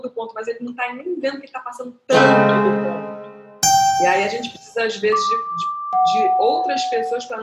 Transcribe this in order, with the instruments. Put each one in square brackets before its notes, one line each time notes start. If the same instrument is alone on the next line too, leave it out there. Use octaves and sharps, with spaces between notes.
[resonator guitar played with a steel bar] C#3 A3 C4 [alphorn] G#3
[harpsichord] G5
[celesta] D6
F#5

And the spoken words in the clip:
do ponto, mas ele não está nem vendo que ele está passando tanto do ponto. E aí a gente precisa às vezes de, de de outras pessoas para